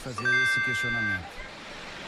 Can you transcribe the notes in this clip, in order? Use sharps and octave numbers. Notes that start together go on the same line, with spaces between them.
D6
G6
C7